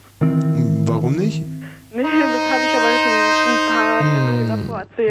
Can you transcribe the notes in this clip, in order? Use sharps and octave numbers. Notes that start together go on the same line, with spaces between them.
D#3 E3 C4
D#4 C5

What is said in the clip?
Warum nicht? Nee, das habe ich aber schon ein paar Sendungen davor erzählt.